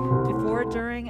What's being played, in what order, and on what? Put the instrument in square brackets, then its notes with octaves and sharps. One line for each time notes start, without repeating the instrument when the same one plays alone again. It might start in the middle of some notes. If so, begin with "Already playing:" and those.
Already playing: [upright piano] B2 C4 [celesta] C6
[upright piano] C2
A2
A3